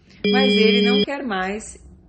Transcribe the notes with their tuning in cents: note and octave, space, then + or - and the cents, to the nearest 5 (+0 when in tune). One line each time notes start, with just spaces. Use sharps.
G3 +15 G#4 -5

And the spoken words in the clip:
Mas ele não quer mais